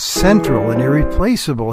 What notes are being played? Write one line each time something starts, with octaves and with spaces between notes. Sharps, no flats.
E3 G#4
G3
C4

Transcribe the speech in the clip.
central and irreplaceable.